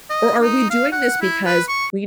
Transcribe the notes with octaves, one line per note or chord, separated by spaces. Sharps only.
D#5
D#4
F5
F#5
E4
B4
C#6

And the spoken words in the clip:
Or are we doing this because we